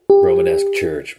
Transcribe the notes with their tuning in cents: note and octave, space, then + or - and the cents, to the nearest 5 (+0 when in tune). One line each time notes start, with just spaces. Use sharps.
G4 +25